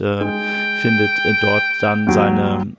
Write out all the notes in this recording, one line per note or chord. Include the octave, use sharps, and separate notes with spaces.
G#3 G5
D#2 F#3